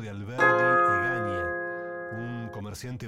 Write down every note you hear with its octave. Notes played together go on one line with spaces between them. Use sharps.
F3 G#4 C5